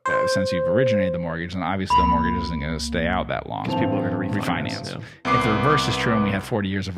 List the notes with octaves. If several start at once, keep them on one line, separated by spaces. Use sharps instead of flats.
C5
C#2 A#3 B5
A1 G2 C4 A5 F7
C2 B3 B4 D6 C7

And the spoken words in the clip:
uh since you've originated the mortgage, then obviously the mortgage isn't going to stay out that long. Because people are going to refinance. Refinance. yeah. If the reverse is true and we had 40 years of